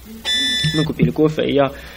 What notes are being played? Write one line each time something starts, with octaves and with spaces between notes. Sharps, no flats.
A6 B6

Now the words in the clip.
Мы купили кофе, и я